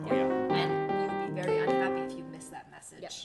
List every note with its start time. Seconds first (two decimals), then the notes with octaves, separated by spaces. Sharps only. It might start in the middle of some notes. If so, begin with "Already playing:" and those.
Already playing: D#3
0.10 C4 G4
0.30 F#4
0.50 D#3 G4
0.69 G4
0.89 G3 G4
1.09 G4
1.28 D#3
1.48 A4
1.67 C4 G4
1.87 G4